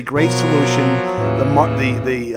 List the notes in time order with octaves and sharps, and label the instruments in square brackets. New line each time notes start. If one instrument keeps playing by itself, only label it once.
[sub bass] B2 [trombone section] F3 F#3 [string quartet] B3 A#4
[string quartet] D#2 C#3 E3 [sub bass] A2